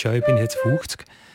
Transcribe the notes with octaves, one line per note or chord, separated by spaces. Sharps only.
D5
C5